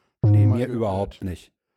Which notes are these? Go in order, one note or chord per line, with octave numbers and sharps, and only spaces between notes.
G#2